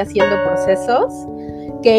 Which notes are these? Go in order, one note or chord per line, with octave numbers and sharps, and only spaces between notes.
C#5 A#5 F#6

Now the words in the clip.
haciendo procesos, que